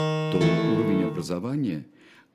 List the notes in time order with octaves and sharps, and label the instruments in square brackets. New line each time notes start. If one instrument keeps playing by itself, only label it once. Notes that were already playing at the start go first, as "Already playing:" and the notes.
Already playing: [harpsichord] D#3
[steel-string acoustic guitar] E3 A3 E4 A4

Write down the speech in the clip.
то уровень образования а,